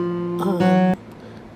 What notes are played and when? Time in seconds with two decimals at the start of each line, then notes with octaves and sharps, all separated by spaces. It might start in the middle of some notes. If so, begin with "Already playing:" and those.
Already playing: F3
0.60 F#3